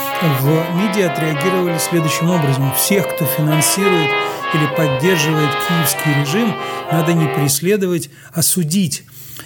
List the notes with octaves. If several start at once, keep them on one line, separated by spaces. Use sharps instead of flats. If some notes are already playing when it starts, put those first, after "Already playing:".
Already playing: C#4
A#2 G#3 C4
F2 C3 F3 C4 E4
A#2 F3 C4
G2 E3 G#3 C4 F4
A#2 G#3 C4 C#4
G2 G3 C4 C5
E2 E3 A#3 C#5
E2 E3 A#3
F2 C3 G3 C4
F2 E3 A#3 C5
E2 E3 A#3
E2 C#3 G3 A#3 E4
G2 G3 A#3 G#4
G#2 E3 G3 C4
A#2 G#3 C4 C#5
G#2 G3 A#3 C5
E2 C3 G3 A#4
A#2 G#3 C4 G#4
G2 G3 A#3
G2 E3 A#3 G4
E2 C3 F3 G4
A#2 G#3 C4
F2 C3 G3 C4 F4
A#2 G#3 C4 G4